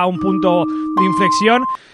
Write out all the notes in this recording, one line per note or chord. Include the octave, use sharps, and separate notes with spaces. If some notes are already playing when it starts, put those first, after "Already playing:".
D#4 D6
C6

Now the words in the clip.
a un punto de inflexión.